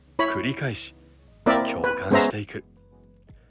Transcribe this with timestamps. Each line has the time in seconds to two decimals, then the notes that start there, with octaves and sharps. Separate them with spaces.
0.19 E4 C#5 B5
1.46 A#3 C4 E4 A#4 D5 E5
1.84 B4
2.11 G#3 B3 C#4 C5 E5 A#5